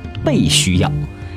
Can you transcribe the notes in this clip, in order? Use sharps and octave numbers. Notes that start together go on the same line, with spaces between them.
D3
D3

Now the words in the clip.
被需要，